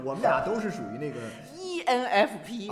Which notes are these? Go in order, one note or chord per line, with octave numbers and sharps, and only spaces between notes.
D5 E5 F5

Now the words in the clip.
我们俩都是属于那个，ENFP。